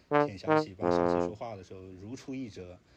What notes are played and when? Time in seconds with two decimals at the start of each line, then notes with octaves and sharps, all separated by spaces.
0.12 D3
0.48 D#3
0.83 F2